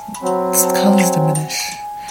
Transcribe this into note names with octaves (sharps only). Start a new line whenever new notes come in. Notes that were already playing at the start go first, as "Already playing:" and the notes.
F#3 C4